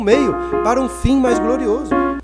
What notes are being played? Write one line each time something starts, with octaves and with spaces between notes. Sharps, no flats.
F4 G#4
F4 G#4
F4 G#4
F4
D#4 F#4
C#4 F4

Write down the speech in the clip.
meio para um fim mais glorioso.